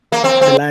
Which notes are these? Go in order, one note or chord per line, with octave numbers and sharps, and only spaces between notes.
A#3
C4
C4